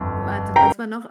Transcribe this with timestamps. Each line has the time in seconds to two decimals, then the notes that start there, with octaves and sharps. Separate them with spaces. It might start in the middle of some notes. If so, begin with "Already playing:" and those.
Already playing: G1 F2
0.56 G5 A#5